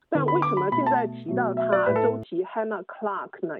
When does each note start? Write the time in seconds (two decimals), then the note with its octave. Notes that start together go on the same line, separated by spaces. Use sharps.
0.15 D3 B3
0.28 B5
0.42 D6
0.57 B5
0.71 B2 A3 B5
0.86 A5
1.28 B2 F#3 A3
1.57 E5
1.73 D5
1.86 A2 A3 B4
1.96 A4